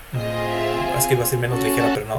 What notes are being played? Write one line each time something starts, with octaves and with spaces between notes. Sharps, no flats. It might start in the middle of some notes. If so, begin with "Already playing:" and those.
C4 F4 G#4 D#5
E5
G#5
C#4 F#4 A4 A5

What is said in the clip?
mm, es que iba a ser menos ligera, pero no.